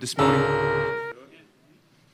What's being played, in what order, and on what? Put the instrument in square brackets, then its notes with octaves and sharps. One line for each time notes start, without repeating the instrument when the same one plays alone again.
[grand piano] D1 A#5 [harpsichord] C#3 [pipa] D4 A4 [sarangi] A#4